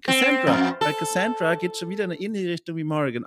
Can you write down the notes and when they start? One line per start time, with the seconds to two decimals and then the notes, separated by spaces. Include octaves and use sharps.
0.08 C4
0.47 F2
0.81 A4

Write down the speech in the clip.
Cassandra. Weil Cassandra geht schon wieder in eine ähnliche Richtung wie Morrigan.